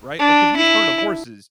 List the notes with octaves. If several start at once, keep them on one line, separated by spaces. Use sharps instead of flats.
D4
E4